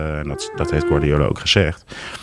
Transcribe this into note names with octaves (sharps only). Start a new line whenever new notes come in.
F4
G4
A4
G4
F4
F4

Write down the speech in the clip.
dat, dat heeft Guardiola ook gezegd.